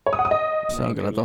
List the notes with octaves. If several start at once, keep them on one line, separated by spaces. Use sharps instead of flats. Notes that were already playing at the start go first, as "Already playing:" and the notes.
C#5
D#6
F#5
D#6
D#5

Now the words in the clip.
Se on kyllä Kyllä.